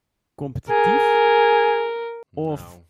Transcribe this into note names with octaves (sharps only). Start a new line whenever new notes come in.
G#4 A#4